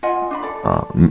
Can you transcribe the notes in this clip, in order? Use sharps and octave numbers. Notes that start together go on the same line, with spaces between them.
F4 D#5 F#5 G#5
D4 D#5 B5
A4 D5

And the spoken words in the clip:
啊，